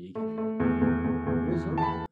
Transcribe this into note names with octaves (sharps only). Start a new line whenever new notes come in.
A3
A3
E2
E2
E2
E2
E3
E3
A5
B5